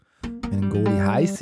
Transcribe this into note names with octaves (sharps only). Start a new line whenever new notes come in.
A#3
A#3
G3
F3
G3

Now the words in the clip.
wenn ein Goalie heiß